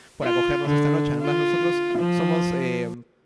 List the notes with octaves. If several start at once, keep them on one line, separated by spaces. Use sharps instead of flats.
F4
D3
F4
F3